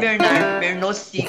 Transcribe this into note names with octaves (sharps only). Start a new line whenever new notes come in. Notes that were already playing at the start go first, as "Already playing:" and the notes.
F4
A3
C#4
E3
G3